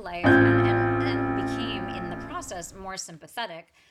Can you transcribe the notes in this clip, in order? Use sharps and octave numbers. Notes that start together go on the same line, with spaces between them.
A1 C4 F4 G6 G#6